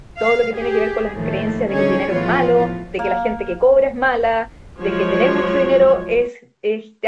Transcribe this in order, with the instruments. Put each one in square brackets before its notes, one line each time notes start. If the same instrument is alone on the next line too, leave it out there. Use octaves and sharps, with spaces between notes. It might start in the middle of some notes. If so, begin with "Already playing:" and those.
[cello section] F5
G4 G#4
A2 D#3 F3 A3 A#3
D3 G3 C#4 D#4 G#4 C#5
A2 E3 F3 B3 F4
[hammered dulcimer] A#3
[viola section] F3 F#3 G#3 C#5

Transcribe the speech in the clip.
todo lo que tiene que ver con las creencias de que el dinero es malo, de que la gente que cobra es mala, de que tener mucho dinero es, te